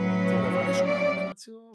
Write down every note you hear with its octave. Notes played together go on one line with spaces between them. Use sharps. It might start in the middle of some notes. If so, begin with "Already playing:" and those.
Already playing: A2 F#3 C#4 B4
C#5
D5